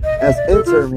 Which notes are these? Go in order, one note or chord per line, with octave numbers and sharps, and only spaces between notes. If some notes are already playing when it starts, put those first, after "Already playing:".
D#5
E5
D5
A4
F4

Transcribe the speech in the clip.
as interim